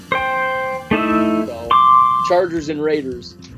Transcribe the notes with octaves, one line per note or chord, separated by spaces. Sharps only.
C5 G5
A3 D#4 E4 E5
C6 D6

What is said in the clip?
things. So, Chargers and Raiders.